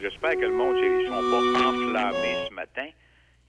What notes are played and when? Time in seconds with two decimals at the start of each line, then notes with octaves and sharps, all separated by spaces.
0.24 F#4
1.09 B3 F#4 D6
2.12 F2 C#5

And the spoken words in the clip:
J'espère que le monde, ils sont pas enflammés ce matin.